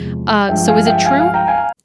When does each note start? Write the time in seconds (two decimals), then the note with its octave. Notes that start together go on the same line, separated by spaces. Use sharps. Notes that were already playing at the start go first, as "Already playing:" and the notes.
Already playing: E2 C3 F3 G#3
0.48 G2 F3 G#3 E5 G5
0.68 F5 G#5
0.86 E5 G5
1.05 F5 G#5
1.19 F5 G#5
1.34 G5 A#5
1.48 F5 G#5
1.58 G#5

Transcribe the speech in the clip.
Uh, so, is it true?